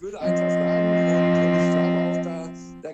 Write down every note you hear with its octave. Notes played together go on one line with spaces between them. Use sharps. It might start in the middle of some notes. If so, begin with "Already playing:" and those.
F3 C4 D#5